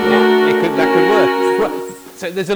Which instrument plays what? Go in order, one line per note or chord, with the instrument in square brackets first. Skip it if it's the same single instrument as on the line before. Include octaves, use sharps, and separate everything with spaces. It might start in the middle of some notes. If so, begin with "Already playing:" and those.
Already playing: [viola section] A3 D4 F#4 A#4
C#4 F#4 A#4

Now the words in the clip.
Yeah, yeah, it yeah, could that could work. it's Well, so there's a